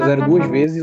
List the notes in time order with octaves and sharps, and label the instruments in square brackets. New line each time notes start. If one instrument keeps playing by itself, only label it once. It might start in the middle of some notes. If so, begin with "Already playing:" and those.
[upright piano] C#3 [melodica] E4
[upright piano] G#3 [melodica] D4
[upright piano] E3 [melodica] C#4